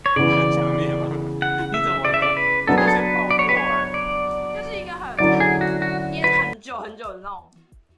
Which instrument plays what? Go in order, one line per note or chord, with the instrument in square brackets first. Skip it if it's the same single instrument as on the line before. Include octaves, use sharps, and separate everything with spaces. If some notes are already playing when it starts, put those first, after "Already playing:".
[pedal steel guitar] C#5
[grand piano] C#3 E3 B3 [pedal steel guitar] D5
[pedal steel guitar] F#5
E5
D5
E5
D5
B4
[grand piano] F#3 B3 D4 [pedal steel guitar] A4
[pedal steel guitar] G#4
A4
B4
D5
C#5
B4
C#5
D5
[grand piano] D3 F#3 C#4 E4 [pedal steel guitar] D5
[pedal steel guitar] G#4
F#4
F#4
B4